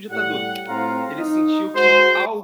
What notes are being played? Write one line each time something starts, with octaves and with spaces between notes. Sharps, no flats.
A2 G3 F#5
A2 C4 F4 F5 A#5
D#4
G#3 F#4 C5